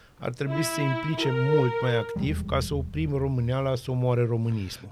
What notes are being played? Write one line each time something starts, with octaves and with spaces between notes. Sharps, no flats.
E4
A#4
D#1 E2 G3 G#3